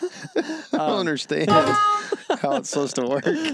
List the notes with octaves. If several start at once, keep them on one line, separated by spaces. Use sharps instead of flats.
G#4
D#4
C4
G#4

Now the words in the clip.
Uh, I um, don't understand. how it's supposed to work.